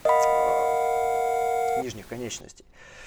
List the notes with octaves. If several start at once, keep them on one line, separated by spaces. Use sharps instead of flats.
A#4 D#5 F5 F#5 B5